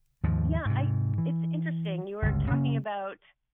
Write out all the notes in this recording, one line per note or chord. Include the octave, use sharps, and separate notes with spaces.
D#2 G#2 F3
G#2 C3
E3
G1 C#2
C#3 A#3 C#4